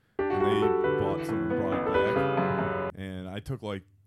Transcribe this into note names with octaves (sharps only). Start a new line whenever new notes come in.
D4 G4
F#4
G3 F#4
F#4
F#4 A4
D3 B4
E3
A2
B3
A1
A4
G3 B4
C#3
F#2
F#2